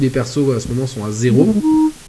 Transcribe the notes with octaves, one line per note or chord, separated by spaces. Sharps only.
G#3
C4
A3
G#3
D#4